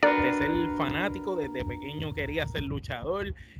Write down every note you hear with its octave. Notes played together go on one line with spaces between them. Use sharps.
D4 F#4 A#4 B4 D5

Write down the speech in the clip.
de ser fanático, desde pequeño quería ser luchador,